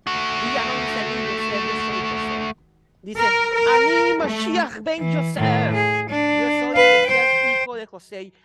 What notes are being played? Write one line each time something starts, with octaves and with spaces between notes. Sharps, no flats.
A3 F#4
A#4
A#4
A3
E3
A2 D#3
G#4
D4
B4 F5
C5 G5